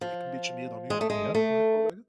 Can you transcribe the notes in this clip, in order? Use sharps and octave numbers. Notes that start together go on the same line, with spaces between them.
F3
G#3
A3
G#3
A3